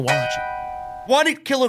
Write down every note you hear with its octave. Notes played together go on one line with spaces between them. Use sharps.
D#5 F#5 G5 B5